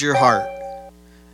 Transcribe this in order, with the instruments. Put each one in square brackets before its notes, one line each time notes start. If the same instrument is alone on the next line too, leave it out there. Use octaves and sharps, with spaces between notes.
[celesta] C#5 [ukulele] G5